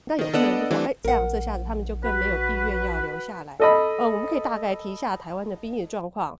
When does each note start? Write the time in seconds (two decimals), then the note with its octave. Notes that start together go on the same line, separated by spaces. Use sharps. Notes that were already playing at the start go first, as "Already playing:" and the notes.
0.19 D#3 D#5
0.34 B3 D4 A4 D5 D#5 F#5
0.71 E3 G3 A3 C4 D4
1.04 A#1 A#4 F#5
2.04 F#4 B4
3.60 A4 D#5 B5